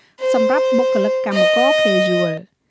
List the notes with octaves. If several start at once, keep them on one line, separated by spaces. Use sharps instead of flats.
C5
D#5